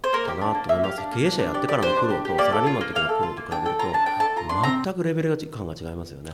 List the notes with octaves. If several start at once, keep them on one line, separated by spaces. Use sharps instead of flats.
C5
A#3 A#4
G4
D4
A#3
A#3 E5
G4 F5
D4
A#3
D4
D4
G4 D5
G4 D5
D4 C5
D4
G4
G4
A#3 D5
A4
F4
A#3
A#3 F5
A4
F4
A#3
D4 G5
A4 G5
F4 A#5
D4 A5
D4 G5
A4 A5
F4 A#5
D4 C6
C4 A#5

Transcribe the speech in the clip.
たなと思いますし経営者やってからの苦労とサラリーマンの時の苦労と比べると全くレベル感が違いますよね。